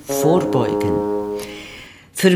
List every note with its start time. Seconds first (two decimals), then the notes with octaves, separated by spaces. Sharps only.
0.09 C#3
0.22 C#3
0.37 G#2